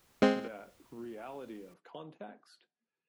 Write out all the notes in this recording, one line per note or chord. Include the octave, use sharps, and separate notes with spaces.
G#3 C4